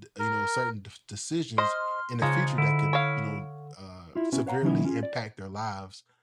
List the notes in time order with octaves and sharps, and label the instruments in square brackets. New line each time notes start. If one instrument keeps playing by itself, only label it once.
[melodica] A#4
[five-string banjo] C5 D#5 [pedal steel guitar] C6 [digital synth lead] F6
[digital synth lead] C#3 [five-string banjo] F3 G#3 D#4 [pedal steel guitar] C#5
[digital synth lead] D3 [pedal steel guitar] E4
[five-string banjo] C#5 F5
[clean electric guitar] E4 F4
B2 B3 C#4 E4 F#4
B4 C#5 F5 F#5 A#5
D3 E3 F#3 C#4 D#4 E4
C#4 F4 G#4
D5